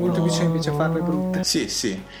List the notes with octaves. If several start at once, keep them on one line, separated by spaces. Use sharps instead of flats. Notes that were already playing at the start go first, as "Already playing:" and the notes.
F3
E3
D3
E3
F3
F#3